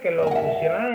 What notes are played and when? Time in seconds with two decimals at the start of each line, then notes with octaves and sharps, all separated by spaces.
0.18 D#5
0.23 A#4
0.27 G#5
0.31 F#5
0.35 E5